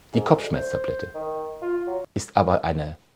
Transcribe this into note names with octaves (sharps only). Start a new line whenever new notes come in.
G#2
D2
C5
D#3
F4
F#3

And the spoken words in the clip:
Die Kopfschmerztablette ist aber eine,